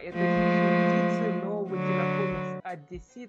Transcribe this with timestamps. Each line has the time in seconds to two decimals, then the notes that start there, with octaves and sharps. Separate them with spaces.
0.14 F3 G#3 A3
1.70 D3 F#3